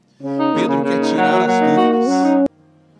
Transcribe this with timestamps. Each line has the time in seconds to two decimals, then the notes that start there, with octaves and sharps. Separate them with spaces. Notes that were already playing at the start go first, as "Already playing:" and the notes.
0.21 C#3 C#4
0.38 D#4
0.53 C#3 A#3
0.68 C#3
0.84 C#3
0.99 D#4
1.16 F#3
1.31 F#3
1.46 F#3
1.62 D#4
1.77 F#4
1.93 F#4
2.08 F#3 C#4
2.24 D#4